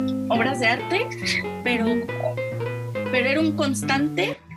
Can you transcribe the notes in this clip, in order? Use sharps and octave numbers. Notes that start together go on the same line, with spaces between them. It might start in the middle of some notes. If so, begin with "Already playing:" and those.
Already playing: G#2 C4
A#2 G4
A#2 A4
F#2
G#4
F#2 A4
A#4
A#2 B4
C5
A#2
A#4
B4
G#2 C5
B4
C5
G#2
D3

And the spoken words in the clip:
obras de arte, pero, pero era un constante